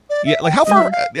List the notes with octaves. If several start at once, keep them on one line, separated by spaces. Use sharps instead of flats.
D5
E5
G5
D#5
E5
F5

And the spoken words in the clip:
yeah. Like how far? Mm-hmm.